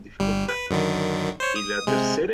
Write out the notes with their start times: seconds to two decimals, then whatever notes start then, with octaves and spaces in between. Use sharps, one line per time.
0.19 G1 G3
0.48 B4
0.71 F#2 D3 D#3
1.40 C5 C#5
1.56 D#6
1.87 C3 G#3